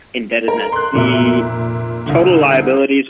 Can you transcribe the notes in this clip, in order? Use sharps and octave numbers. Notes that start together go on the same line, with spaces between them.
A#4
C6 F#6
F1 A#2 A#4 E5
C2 D3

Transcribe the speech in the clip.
indebtedness, the total liabilities,